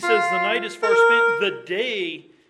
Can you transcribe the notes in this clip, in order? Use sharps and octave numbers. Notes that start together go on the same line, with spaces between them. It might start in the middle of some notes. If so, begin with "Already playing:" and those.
F4
A#4